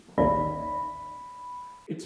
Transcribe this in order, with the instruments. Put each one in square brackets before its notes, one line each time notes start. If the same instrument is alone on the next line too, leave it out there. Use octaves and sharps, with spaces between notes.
[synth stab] A1 D#2 [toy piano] D5 E5 [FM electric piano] B5